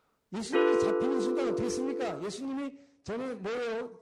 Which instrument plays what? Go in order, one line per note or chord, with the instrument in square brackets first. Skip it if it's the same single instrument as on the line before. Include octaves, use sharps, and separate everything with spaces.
[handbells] D4 F4 G4 A4 B4